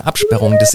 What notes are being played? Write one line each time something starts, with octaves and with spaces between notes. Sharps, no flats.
G#4
A4
B4
C#5
D#5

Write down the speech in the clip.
Absperrung des